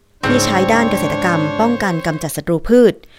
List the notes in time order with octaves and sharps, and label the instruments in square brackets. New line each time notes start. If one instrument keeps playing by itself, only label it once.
[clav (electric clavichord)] C#2 G#2 [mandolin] C4 [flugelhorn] D4 [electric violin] C5 C#5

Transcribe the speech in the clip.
ที่ใช้ด้านเกษตรกรรม ป้องกันกำจัดศัตรูพืช